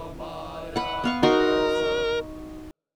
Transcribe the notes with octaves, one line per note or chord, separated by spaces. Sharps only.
B4 F#5
B3 F5 C#6
D#4 F#4 A#4 C6